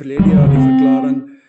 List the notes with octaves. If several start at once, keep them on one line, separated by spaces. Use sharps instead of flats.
G3
F#3
D3
C#3
C4